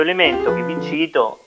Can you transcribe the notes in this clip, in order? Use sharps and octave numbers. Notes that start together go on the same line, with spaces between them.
F4
G4
G#4
F3 B4
D3